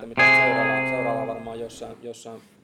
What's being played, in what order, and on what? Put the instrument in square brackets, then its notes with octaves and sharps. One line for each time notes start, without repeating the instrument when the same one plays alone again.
[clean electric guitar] C3 G#4